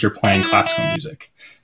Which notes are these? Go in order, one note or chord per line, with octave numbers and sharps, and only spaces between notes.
E4
F#4
E4
E4